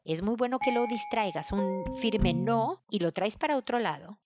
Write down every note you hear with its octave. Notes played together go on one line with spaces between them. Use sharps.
G#5 C#7 D7
C5 A#5
C4
C#3 A#3